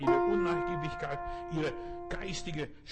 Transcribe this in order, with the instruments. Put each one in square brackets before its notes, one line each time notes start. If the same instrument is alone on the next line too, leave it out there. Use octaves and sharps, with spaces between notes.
[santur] F4 A#5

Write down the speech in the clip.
ihre Unnachgiebigkeit, ihre geistige